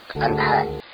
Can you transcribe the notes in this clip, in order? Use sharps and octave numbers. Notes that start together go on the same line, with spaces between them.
G#1 D2 F#4 A4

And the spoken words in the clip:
安泰